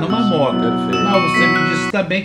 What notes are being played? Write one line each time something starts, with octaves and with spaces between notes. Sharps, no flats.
B2 E6
F#3 B3 E4
B2 E6 E7
C#6 C#7
F#3 B3 E4 B6
F#6